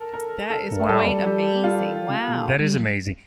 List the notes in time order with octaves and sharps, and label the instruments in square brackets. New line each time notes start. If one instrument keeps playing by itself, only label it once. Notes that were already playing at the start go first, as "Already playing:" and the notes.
Already playing: [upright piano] A4 A#4
A#4
A4
[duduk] A3
[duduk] G3 [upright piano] A4
[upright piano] G4
F4